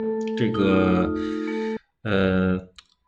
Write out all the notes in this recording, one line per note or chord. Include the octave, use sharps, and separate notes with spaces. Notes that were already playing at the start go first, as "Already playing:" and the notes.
Already playing: A3 A4
D#4
F4
A3 A4